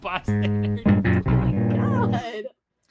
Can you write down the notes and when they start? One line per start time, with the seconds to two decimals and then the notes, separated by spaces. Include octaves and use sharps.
0.28 G#2
0.86 G2 A#2 G#3
1.04 F#2 A#2
1.26 B1 C3
1.52 G2 A#2